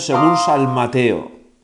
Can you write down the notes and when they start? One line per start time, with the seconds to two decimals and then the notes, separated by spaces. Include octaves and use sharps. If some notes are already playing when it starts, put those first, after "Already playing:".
0.12 F5 A5 A#5 C6 D6 D#6